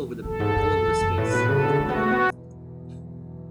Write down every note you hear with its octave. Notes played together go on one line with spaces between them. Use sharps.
F#2 A4
G#2
F#2
E2
F#2
A2 B4
B2
C#3 A4
D3
G#3 F#4
B3
A3
B3